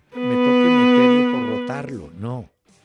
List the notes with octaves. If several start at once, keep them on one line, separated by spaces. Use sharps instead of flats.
B3 B4